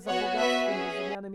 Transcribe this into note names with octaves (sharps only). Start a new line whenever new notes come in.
B3 F#4 C#5 F#5
B4 E5
C#4 G#4